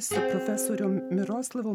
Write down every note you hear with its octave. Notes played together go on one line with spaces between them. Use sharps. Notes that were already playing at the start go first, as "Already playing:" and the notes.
C4 F#4 G#4